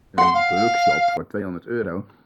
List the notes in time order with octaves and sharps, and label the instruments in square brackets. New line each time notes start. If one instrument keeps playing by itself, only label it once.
[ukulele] F#5 [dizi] C6
[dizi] F5